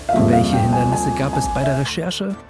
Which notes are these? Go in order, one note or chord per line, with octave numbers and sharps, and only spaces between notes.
F5
F2 C#3 G3 A#3 E5
F5
G5
G#5
G#5
G#5
E5